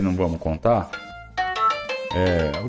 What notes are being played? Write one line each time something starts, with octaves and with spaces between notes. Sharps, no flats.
F5
F#4
A3
D5
C5
A#5
G4
A#4
C6